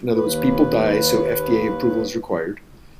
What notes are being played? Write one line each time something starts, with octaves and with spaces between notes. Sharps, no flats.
D#2 B4